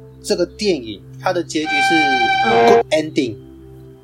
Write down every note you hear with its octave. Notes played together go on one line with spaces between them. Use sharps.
G5
A#2